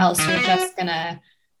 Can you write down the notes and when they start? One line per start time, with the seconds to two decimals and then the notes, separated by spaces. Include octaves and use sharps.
0.19 D#3
0.28 E4
0.36 B3
0.45 F#4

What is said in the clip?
else you're just going to